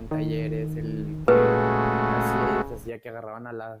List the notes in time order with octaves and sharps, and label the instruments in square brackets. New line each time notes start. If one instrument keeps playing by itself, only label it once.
[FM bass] D#3
[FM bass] A#2 [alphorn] C#3 [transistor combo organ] G#3 A3 F#4 [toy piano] B4